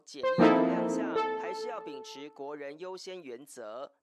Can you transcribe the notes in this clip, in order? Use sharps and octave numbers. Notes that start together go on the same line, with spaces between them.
C5
F3 A#3 C4 D#4 E4 A4
A4